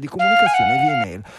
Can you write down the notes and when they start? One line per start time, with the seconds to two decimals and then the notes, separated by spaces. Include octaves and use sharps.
0.19 F5
0.46 G#5
0.54 F#5
0.88 F5